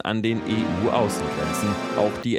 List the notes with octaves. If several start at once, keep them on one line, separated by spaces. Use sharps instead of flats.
F#2 D#3 G3 A#3 D#4
E2 B2 F#3 A3 C4 D6 E6
B2 F#3 A3 C4 D6 E6
A#2 F3 G#3 C4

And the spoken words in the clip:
an den EU-Außengrenzen. Auch die